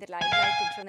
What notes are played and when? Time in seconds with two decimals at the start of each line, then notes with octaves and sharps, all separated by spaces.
0.22 G#5
0.33 F5
0.44 G#5